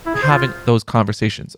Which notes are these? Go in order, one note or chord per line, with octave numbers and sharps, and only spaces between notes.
E4
G#4
C5
F4